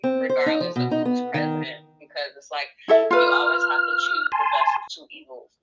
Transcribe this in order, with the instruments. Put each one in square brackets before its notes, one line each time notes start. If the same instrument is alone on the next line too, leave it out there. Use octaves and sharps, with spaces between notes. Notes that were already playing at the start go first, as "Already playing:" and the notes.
[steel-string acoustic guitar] C4
C5
D#4
F3
B2
D#4
B3
D#3
[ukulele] E4 A4 E5
[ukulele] F4 B4 [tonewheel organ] F6
[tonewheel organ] G#5 A5 C6